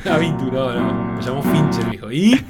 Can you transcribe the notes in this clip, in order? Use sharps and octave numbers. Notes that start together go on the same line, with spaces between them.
C2 A#2 F#3
C2 A#2 F#3
C2 A#2 F#3